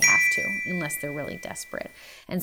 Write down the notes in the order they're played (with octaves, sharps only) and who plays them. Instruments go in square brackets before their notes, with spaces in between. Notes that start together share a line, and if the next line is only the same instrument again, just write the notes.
[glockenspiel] B6 D7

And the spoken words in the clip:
have to, unless they're really desperate. And